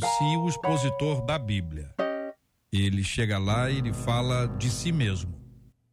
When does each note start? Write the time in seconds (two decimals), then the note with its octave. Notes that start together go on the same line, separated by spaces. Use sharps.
0.02 A#4 F5 G#5 A#5
0.63 C#5 F#5 B5
1.99 C#4 G4 D#5
3.46 G#1 B2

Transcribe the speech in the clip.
se o expositor da Bíblia, ele chega lá e ele fala de si mesmo,